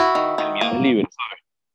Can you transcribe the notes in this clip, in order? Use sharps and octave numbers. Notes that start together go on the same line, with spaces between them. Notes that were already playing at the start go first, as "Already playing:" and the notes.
Already playing: E4 F#4
D#3
D#3
A#3